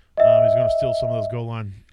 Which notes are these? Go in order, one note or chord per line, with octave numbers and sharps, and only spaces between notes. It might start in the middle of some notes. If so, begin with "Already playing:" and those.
D#5 E5